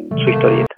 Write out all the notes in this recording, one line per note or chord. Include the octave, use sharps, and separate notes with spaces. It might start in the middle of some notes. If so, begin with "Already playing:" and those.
C3 D#3 G3 A3
A3
A#3
A#3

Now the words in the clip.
su historieta.